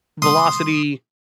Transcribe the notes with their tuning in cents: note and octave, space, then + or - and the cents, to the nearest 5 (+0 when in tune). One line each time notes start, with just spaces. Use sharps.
C6 +0 D#6 -10